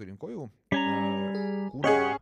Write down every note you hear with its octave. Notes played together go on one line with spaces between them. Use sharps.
G3 C#4 G#5 A#5
G#4
C#4 G4 G#4 C#5 D#5 F#5 G#5